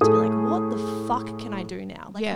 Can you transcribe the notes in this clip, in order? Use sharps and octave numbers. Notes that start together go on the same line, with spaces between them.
A2 A3 G#4 D#6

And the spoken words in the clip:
to be like, what the fuck can I do now? Like, Yeah.